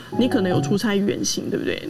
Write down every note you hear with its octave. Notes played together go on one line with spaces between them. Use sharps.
G#2 F#3 G#5
F#5
C#3 E3 F#5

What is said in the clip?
你可能有出差远行，对不对？